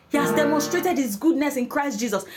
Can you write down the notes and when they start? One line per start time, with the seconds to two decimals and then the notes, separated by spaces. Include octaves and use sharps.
0.14 A#3
0.19 F3
0.24 D#3
0.29 A3
0.34 A#2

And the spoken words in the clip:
He has demonstrated His goodness in Christ Jesus.